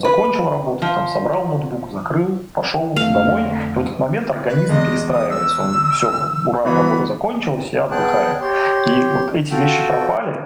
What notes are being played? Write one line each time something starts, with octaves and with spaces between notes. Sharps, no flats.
B4
F3
F2 D3 A3 F5
B4
E2 G#3 D#5
D#6
E6
B2 E3 B3 B5
B3 G#4 G5 A5 F#6
G4 C#5 C6
F4 F#4 A4 G5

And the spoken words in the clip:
закончил работать, там, собрал ноутбук, закрыл, пошел домой, и в этот момент организм перестраивается. Он все, ура, работа закончилась, я отдыхаю. И вот эти вещи пропали,